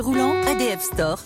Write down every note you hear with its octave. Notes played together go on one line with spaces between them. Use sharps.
F#4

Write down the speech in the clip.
roulant, ADF Store.